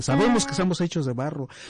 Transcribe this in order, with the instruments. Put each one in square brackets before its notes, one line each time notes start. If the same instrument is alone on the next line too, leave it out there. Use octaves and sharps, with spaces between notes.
[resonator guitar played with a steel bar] C#4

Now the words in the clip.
Sabemos que estamos hechos de barro,